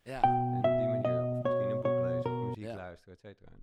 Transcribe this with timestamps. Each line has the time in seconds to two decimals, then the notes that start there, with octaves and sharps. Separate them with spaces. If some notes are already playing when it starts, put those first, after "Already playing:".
0.24 B2 G5
0.64 B2 E5
1.05 B2 D#5
1.45 B2 C#5
1.85 B2 C#5
2.25 B2 A#4